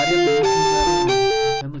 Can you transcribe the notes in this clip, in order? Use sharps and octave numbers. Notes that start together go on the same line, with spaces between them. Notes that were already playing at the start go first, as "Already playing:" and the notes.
Already playing: F5
F4
A4
G4 A5
G4
F4
G4 G5
A4